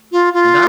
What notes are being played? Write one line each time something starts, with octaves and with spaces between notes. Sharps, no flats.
F4
F4